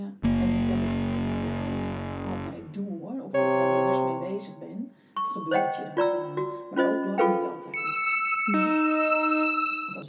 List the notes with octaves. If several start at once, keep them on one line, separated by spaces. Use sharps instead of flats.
F#1 A#3
C3 C#5
C#6
C5 C#5 D#5 F#5 G5
F4 D5 A#5 E6
F#4
C#4 F4 C5 D#5
F4 G#4 A4 B4 F5 G5
E6 C#7
D#4